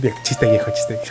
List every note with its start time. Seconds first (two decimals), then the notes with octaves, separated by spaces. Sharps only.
0.05 A#5
0.16 A#5
0.27 F5
0.38 D5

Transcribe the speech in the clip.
Chiste viejo, chiste viejo.